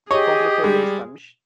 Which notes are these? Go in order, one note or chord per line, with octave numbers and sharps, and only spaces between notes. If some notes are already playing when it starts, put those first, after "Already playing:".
G4 G#4 C#5 D#5
G3 G#3